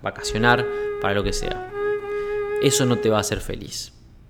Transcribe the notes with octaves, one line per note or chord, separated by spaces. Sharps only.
G#4
F#4
G#4
G#4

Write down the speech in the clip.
vacacionar, para lo que sea. Eso no te va a hacer feliz.